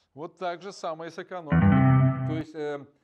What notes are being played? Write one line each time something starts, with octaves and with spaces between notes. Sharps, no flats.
E2
G2
C3